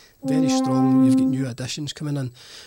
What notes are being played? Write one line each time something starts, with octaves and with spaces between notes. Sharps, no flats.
C4